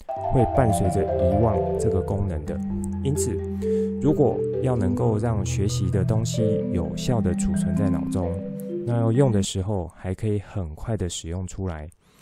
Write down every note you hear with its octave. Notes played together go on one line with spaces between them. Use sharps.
E5 G5
G2
F5 A5
E2 E5 G5
D5 F5
F3
D5 F5
D3 D5 F5
G4
E2 C5 E5
C5 E5
D3 D5 F5
F5 A5
F3 G4 B4
G4 B4
E2 A4
D3
F2
G3
F2
F2
F2 G4
G3
G3 A4
F2
B2 G4
D4 A4
E2 G4 B4
B3
B2
E2
B2
B2
E3
E3
D5
G3 A4 C5
B3
E3
G3
G3
E3
C4
C4
G3 B4 D5
D3
F4
C4
G3